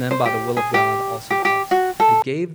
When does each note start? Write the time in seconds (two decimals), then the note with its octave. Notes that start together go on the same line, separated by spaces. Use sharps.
0.11 C5
0.26 G4
0.57 G#4
0.74 G4
1.30 G4
1.45 G4
1.71 F#4
2.00 A4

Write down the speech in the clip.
then by the will of God also to us. They gave